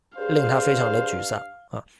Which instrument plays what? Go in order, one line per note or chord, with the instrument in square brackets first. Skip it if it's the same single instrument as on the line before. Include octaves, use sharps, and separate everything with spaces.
[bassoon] G2 [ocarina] G#4 [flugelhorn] C5 [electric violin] F5